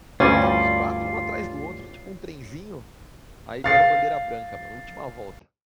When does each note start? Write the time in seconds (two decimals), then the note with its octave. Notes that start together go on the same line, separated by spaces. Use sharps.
0.20 D2 G2 G3 C#4 F4 D5
3.64 F5 A6 C7